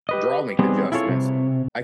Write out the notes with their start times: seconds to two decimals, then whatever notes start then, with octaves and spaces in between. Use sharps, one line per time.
0.09 G4 B4 D#5
0.59 G3 B3 C4 D#4 G#4
0.92 E4 F4 G#4 A4 C#5
1.09 C3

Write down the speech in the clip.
draw length adjustments I